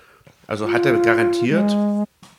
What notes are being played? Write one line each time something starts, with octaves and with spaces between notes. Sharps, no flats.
F4
G#3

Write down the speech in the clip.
Also hat er garantiert